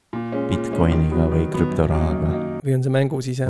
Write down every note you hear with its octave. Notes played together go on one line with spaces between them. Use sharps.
A#2
G#3 C#4
A#2
G#3 C#4
D#3
F#3 B3
D#3
F#3 B3
F#2
D#3 F#3 A#3 D#4
F#2
D#3 F#3 A#3 D#4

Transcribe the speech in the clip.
Bitcoiniga või krüptorahaga või on see mängu sise.